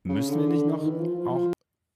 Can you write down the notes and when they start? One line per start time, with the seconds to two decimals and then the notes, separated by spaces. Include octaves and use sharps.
0.09 C#3
0.29 D3
0.49 D3
0.69 D#3
0.84 E3
0.99 F3
1.14 F3
1.29 F3